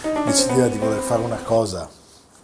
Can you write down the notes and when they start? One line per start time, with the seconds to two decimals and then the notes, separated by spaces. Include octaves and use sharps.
0.04 D#4
0.16 D4
0.27 C#4
0.38 C4
0.49 B3
0.82 C4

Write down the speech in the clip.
decideva di voler fare una cosa